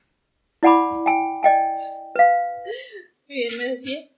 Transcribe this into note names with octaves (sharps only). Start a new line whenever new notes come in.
E4 D5 F#5 G#5 B5 D6
G5 G#5
D5 D#5 G5 G#5
B4 F5